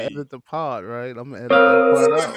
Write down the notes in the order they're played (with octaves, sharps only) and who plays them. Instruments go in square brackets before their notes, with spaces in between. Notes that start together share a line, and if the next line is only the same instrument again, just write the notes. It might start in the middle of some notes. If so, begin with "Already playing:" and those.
[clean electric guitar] C4 F5 [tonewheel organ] A#4 D#6 [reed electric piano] C#5